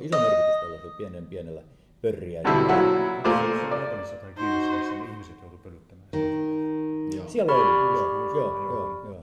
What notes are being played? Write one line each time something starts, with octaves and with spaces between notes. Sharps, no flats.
D#5
G2 B2 D3 G3 C4 E4
A#2 F#3 E4 F#4
A#2 A3 C5 D6
D5
D#4 F#4 C5
D#3
G4 D5 B5 C#6 F6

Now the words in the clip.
iso merkitys tällaisella pienen pienellä pörriäisellä on. Eikö se ollut siellä Japanissa tai Kiinassa, missä ne ihmiset joutuivat pölyttämään sitten näitä? Joo. Siellä on ollut, Huis, joo, joo, joo, joo.